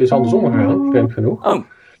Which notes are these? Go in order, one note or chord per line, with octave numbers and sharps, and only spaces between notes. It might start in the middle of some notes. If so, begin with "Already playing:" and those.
A#3
C#4